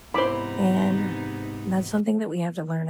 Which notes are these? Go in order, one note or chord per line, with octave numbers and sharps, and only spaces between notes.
G#2 C3 B3 D#4 E4 C5 B5 D6